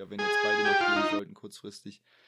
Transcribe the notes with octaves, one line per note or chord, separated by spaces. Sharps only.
G#4
G4
F4
D#4